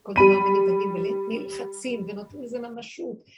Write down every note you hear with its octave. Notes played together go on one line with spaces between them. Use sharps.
G3 B5 D#7